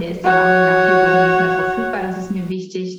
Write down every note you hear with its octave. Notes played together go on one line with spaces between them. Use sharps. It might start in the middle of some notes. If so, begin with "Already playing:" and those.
F#4 C#5